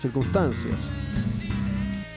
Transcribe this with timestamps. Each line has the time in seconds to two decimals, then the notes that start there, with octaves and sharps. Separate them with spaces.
0.21 F2 A2 D3
0.51 F2 A#2
0.71 C#2 G2
1.16 F#1 A2 G3
1.50 C2 G2 A#2